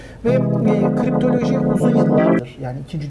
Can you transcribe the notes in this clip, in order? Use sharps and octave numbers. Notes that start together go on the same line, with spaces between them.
C3 E3 G#3
D3 F3 G#3 B3
D3 F3 G#3 B3
D3 F3 G#3 B3
D3 F3 G#3 B3
F3 A3 C#4 E4 G4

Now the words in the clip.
Ve e, kriptoloji uzun yıllardır yani 2.